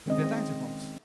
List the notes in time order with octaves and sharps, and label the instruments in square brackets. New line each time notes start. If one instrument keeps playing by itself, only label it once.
[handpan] D#3 G#3 C4 C#4 D#5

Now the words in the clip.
É verdade, irmãos?